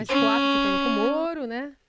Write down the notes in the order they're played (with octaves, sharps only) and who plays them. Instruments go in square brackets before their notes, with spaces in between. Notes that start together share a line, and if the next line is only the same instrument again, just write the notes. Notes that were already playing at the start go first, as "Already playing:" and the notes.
[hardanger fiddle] C#4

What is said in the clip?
Mas COAF ficando com o Moro, né?